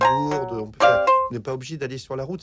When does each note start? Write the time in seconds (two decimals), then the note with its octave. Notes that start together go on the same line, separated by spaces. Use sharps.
0.01 C5 G#5 A#5
0.31 F#3
0.80 C4 G4 D5 F5
1.07 C5